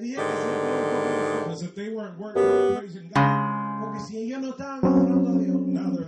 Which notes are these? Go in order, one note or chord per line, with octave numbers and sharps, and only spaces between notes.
G#2 D3 D#3 G4
F#2 B3 G4
C#3 G#3
F#3 C4 C#4